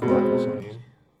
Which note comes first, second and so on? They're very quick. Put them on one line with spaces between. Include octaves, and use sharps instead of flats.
B2 G#3 C4